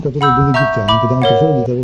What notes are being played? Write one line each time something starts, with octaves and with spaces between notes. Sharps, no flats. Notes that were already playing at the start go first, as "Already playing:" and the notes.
F#5 B5 E6 G6
E5 A#5 C#6 G6
E5 B5 D6
A#4 C#5 F#5